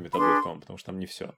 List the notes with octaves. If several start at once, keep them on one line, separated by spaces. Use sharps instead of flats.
B5
D4 G#4 B4 C6